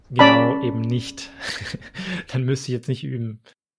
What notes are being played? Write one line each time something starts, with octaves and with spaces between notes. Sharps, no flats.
C#4 D5 A5 B5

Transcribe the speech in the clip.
Genau, eben nicht. dann müsste ich jetzt nicht üben.